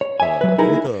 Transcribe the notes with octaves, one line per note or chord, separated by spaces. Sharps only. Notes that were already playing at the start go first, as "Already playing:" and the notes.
C#5
E5 G#5
F#3 B4
D#4 E4 G#4 A#4